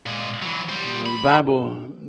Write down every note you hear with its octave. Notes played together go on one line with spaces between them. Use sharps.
A#2 G#3
E3 F#3
G3 C5
B5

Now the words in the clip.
You know, the Bible